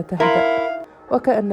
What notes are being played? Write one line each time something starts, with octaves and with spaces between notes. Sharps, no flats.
E4 A#4 F5 A#5 C6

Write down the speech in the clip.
تهدأ وكأن